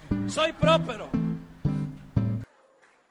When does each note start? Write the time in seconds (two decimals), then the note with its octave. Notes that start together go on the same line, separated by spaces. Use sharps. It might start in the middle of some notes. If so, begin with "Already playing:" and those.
0.11 A2 G3 D4
0.62 E3 C4
1.14 E3 A3 C4
1.65 D3 G3 C4
2.16 A2 G3 C4